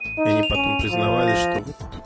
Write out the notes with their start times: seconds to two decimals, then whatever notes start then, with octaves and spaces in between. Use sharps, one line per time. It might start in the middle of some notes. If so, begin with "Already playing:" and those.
Already playing: D#7
0.18 D#4
0.43 F7
0.55 C#4 D#7
0.91 F3
1.28 A#6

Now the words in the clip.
и они потом признавали, что вот